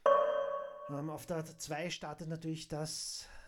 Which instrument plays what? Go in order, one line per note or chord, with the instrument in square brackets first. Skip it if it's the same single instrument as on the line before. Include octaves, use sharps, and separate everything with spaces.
[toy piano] C#5 D5 C#6